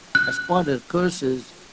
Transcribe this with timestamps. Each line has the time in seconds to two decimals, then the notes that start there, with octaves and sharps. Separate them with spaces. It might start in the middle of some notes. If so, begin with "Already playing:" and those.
0.15 F#6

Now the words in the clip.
as part of curses,